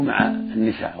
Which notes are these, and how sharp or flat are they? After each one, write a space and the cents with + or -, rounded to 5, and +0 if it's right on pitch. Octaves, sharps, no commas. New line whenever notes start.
A3 +0 C4 +0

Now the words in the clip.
مع النساء